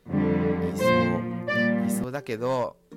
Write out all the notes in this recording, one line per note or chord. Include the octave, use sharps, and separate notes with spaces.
F2 D3 G3
A#2 F3 C5
A#2 G3 D5